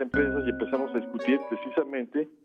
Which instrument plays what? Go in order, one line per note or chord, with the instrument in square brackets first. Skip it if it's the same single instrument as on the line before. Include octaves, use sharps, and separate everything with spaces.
[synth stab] C2 [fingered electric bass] C4 [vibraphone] D#5 [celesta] F#6
[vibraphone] A#3 C#5 [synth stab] B3
[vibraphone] G4 A#4 G#5 [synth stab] C#5
[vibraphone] D5 B5